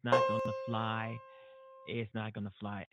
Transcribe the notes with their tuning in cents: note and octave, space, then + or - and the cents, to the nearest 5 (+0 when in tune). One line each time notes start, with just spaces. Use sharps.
C5 +15